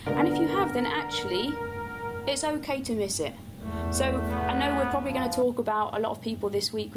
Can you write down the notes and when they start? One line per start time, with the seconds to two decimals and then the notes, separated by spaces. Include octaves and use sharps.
0.06 D3 B3 A#4
3.61 E2 A3
4.30 B3
5.04 F3